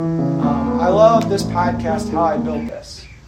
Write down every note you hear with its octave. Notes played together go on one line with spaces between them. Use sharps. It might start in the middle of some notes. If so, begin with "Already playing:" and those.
Already playing: E3
C#3
D#2
B3
E3
A2
A1
D#2
G#3
D#3
D#2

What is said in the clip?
Um, I love this podcast, How I Built This